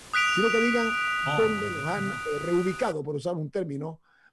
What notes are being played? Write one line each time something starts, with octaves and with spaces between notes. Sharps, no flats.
D#6 F#6 B6 D7 F7